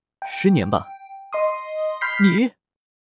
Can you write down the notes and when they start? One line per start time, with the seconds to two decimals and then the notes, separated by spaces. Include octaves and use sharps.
0.22 G5
1.33 D#5 C6 D#6
2.01 B5 F6 G6 B6 C7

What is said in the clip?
十年吧。你，